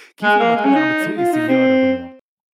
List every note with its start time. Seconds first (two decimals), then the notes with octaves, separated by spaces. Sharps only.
0.23 G#3
0.40 A#3
0.55 G#3
0.65 C#4
0.75 D#4
1.17 F4
1.33 D#4
1.48 C4